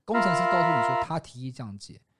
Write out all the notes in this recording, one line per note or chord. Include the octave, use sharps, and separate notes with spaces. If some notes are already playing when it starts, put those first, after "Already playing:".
F4 A#4 E5 F5 A#5 B5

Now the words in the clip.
工程师告诉你说他提议这样解，